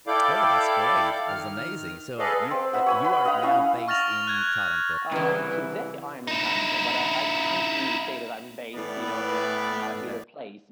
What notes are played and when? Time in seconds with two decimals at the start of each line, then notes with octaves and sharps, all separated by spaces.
0.07 E4 A4 D5 F5 G5 D6
1.27 D#3 F6
2.18 G#4 A4 B4 D5 D#5 F5
2.51 C4
2.73 B4 E5 F#5
2.86 C#5 G#5 B5
3.04 F#5 B5
3.25 D#5 F5 F#5 A#5
3.43 C#4 E4 F5 G#5
3.88 C#6 F6 A6 A#6 F7 F#7
4.27 F#6 G#6
5.12 C2 C#3 E3 B4
6.28 D#4 E4
8.75 A2 E3 B3 B4 D5